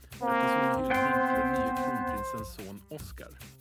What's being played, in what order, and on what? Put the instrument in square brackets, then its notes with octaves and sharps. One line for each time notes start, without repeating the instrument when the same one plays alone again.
[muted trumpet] A#3 [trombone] C4
[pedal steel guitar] B3 G5 C6 [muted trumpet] C5